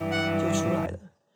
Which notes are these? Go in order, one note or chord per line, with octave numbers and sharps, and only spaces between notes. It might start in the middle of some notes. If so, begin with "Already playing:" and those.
Already playing: G2 E3 G3
F#5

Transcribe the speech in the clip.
就出来了。